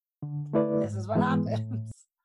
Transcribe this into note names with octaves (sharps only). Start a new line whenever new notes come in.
D3
A3 E4 B4 D5
G#2
E3 G#3 B3
A2